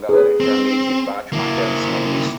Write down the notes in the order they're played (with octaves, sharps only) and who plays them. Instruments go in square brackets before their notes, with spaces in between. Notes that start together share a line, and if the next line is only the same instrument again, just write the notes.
[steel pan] G#4 B4
[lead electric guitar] C4
A#3 E4
[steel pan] C5